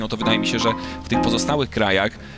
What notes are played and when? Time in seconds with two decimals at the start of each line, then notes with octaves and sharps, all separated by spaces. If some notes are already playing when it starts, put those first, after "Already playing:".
0.22 F3 C4 D#4 C6
0.61 C6
0.67 B5
1.13 F3 C4 D#4 G#5